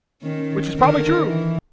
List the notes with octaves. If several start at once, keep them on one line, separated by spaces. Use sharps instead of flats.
D#3 C#4
D3 D#3 A#4
E3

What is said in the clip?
which is probably true.